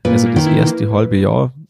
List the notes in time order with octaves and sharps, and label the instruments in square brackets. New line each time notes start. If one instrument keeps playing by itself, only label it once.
[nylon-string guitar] A#2 [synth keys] B4
[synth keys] A#3
[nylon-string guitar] D#3
[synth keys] E4
A#3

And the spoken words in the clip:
Also das erste halbe Jahr,